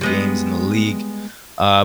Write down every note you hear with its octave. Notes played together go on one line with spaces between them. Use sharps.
G3 G#3 B3